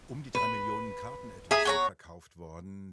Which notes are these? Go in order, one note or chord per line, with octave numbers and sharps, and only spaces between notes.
B4
G#4 E5 A#5 D#6
B3 C#5 A#5